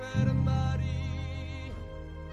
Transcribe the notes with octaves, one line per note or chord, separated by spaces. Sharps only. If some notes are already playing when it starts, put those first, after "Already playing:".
E1 G2 C3